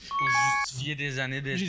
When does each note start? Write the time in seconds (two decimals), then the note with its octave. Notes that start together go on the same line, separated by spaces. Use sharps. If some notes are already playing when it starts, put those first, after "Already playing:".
0.11 C#6
0.19 C#7
0.27 G#6
0.35 G#5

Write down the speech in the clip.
Pour justifier des années d'études.